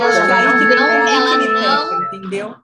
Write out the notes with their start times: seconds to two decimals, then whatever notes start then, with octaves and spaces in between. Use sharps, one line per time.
0.02 A4 C#5
1.21 E6